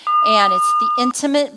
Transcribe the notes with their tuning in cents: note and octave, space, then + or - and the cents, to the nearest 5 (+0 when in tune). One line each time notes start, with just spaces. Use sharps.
D#6 -40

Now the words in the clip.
And it's the intimate